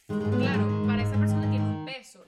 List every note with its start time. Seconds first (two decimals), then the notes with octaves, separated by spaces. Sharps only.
0.09 D#3 G#3
0.20 G#3
0.25 G#2
0.32 G#3 B3
0.40 D#3 F#3 A3
0.54 G#2 G#3
0.69 D#3
0.84 G#2
0.99 G#2
1.14 G#2
1.29 D#3
1.43 G#2
1.58 D#3